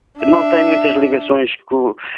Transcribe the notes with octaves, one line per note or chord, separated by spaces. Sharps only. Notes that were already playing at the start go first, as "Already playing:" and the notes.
D4 E5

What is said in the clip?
não tem muitas ligações, com,